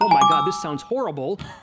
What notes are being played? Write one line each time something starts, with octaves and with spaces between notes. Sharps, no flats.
A#5
G#5
D6
E6